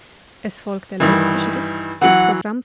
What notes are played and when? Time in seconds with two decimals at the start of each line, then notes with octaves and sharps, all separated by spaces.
1.00 G2 D#3 E3
2.01 E3 F#3 F#5